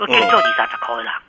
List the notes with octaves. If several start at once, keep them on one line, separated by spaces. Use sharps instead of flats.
B5
F5
D#6
E5
G6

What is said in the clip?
我叫你做二三十块啦。